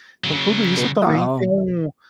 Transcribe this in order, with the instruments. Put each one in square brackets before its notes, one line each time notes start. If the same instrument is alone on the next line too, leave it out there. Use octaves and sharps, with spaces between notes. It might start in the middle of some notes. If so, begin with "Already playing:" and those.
[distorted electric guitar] C#3 F#3